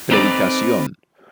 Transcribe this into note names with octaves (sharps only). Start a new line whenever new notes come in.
C4 D#4 A4 B4 D5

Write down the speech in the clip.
predicación,